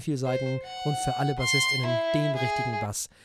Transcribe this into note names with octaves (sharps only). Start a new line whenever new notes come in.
C5
F#5
C6
E4
G#4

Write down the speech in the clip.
viele Seiten und für alle BassistInnen den richtigen Bass.